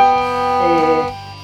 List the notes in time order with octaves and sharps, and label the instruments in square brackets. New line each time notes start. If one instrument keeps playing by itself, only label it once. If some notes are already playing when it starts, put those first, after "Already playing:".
Already playing: [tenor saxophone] B3 [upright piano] G5
[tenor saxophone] B3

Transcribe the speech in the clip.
Eh,